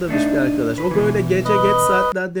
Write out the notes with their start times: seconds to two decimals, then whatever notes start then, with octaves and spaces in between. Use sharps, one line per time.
0.09 A3 D4 D#4
0.78 B4
0.91 B2 E3
1.45 B4 D#5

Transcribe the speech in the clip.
demiş bir arkadaş. O böyle gece geç saatlerde